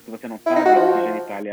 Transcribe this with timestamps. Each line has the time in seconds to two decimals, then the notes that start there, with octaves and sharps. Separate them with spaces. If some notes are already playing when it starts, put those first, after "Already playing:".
0.46 E4
0.56 D#4
0.66 F#4
0.75 F3